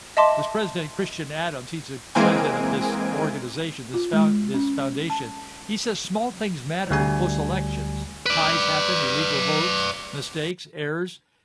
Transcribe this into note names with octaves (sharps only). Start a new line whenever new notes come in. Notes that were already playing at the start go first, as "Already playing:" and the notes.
D#5 E5 A5 C6 D6
E3 G#3 A#3 C4 G#5 D7
F4
G#3
C#4
A5
D2 G3 G#5
B4 D5